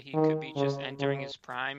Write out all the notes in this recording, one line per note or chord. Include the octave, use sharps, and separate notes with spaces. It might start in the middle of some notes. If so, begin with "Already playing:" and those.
D#3
C#3
C#3